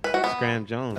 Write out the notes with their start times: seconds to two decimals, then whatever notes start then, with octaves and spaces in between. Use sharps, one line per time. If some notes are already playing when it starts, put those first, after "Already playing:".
0.04 B4
0.14 F#4
0.24 B3